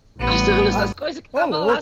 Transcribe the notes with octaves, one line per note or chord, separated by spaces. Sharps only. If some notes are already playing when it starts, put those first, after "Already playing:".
A1 E3 G3 B3